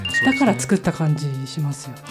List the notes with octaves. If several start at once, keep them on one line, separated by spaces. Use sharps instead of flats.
F7
A#6
F7
C#7